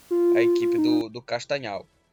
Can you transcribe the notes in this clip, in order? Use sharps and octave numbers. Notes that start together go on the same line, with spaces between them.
F4
F4
F4
D#4